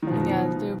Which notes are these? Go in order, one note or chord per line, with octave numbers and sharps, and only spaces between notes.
B2 D#3 F3